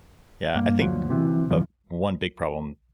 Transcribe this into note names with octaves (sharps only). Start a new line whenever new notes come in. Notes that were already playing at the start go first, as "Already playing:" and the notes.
G2 A#3
D2 F3 F#3
C3 E3
G1 F2 E3 F3